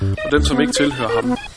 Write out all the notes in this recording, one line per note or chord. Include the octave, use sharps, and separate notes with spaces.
G2
D#5
D2
B3
C5
A5
A#4
B3
G#5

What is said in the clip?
og dem, som ikke tilhører ham